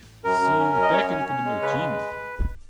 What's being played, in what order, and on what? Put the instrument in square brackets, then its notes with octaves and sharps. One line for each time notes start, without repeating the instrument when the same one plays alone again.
[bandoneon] F#2 A#4
F#2
C#4
F#2
D#5
C#4 C#5
C#4
C#4
G#3
C#3 B4
G#3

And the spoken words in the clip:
Se o técnico do meu time